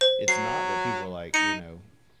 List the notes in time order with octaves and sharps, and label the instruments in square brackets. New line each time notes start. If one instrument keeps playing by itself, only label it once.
[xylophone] C5
[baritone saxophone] F#3 [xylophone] C7
[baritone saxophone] D#4 [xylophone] C#7